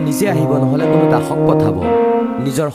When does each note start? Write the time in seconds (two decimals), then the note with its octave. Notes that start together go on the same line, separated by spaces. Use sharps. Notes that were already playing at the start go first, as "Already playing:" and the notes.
Already playing: C4 D#4
0.27 C3
0.79 D#3 C#4 F4
1.31 D#3
1.82 A3 A#3 C4